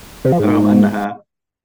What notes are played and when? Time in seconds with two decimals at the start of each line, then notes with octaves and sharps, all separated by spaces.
0.25 C3
0.32 F3
0.40 G#2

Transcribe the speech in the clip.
رغم أنها